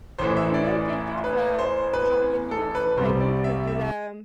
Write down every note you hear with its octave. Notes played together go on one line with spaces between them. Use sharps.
A1 A2 E3 C5
E5
D5
D5
E5
B4
C5
B4
A4
B4
C2 C3 G3 C5
D5
E5
E5